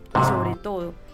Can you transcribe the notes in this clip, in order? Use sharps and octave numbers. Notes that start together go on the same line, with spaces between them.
G#2 C3